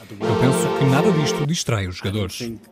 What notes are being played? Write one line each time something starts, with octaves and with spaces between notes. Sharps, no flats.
F3 A3 F4 G4 A4 A#4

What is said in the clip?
Eu penso que nada disto distrai os jogadores.